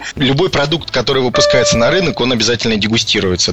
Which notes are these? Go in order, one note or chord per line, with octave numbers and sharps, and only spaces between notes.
D5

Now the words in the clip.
Любой продукт, который выпускается на рынок, он обязательно дегустируется.